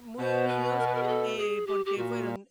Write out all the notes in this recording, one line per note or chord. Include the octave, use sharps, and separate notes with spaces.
B2 C5
B4
A#4
B4
A#4
G#4
A4
G#4
G4
G4
A#2 F#4